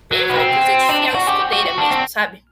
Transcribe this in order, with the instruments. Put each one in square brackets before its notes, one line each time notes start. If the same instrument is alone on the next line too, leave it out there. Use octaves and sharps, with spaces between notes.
[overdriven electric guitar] F#3
B3
C4
D4
F#4
G4
F#4
F#4
D4
C4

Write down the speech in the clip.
Bem aquela coisa de fiel escudeira mesmo, sabe?